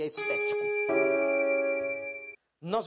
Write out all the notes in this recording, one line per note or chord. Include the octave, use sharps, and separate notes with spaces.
G#4 D7
C#4 E4 G4